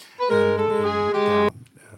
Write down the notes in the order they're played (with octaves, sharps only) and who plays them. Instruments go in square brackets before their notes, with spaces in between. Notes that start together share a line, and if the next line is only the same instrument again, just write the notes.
[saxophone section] B4
[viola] G#3 [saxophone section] A#4
[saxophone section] A4
[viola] G#3
[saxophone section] G#4
[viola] G#3 [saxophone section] G4